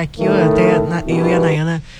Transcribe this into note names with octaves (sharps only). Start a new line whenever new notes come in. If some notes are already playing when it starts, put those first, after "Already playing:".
A2 D#3 A3
G2 B2 D#3 E3